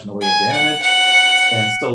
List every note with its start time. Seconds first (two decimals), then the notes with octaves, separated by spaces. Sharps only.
0.21 G#5
0.53 F#5
0.82 F#5